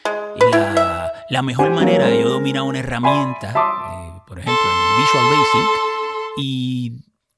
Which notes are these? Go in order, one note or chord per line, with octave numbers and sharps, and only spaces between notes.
G#3
B4
E4
E5
G4 C5 F#5 G#5
F#3 A#3 C#4
G#3 C4 A#4
D5 E5 G#5 B5 C6
E5 A5 C6 D6 D#6
A4 C6